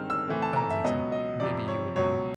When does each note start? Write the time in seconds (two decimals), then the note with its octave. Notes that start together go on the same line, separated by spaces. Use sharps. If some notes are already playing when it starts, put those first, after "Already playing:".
Already playing: G2 D#3 G#3 C4 F6
0.10 E6
0.28 A2 E3 A3 C4
0.42 A5
0.56 A#5
0.70 E5
0.84 C#2 B2 F#3 B3 D#5
1.12 D#5
1.40 F2 C3 F3 D5
1.68 C#5
1.96 C#2 B2 F#3 C#5